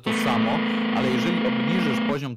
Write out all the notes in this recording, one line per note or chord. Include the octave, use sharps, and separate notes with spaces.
A3 B3